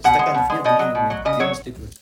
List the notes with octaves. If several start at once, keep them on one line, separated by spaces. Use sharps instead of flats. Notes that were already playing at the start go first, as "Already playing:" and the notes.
B2 F#5
G#3
B2
G#3
B2 D#5
F#3
B2
F#3
C#3 D#5
F#3 C#5